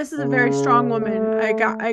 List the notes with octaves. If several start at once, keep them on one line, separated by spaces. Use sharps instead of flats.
C#3
A3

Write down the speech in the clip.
this is a very strong woman. I got, I